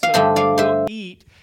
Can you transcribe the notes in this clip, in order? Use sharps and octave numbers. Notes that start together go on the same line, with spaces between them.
F5
G2 D3 A3 C5 E5
D5 F5
C5 E5